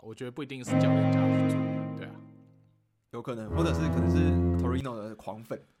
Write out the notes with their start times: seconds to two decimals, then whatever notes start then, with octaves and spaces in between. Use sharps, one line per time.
0.65 A2 D#3 C4
3.49 E2 E3
3.89 F2